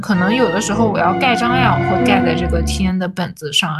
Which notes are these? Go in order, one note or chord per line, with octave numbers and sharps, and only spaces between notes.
A#1 E3 A#5
A1 A#2
F#2 F4 F#5
C2 F#2
F#2 B3
D2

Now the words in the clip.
可能有的时候我要盖章呀，我会盖在这个 T N 的本子上。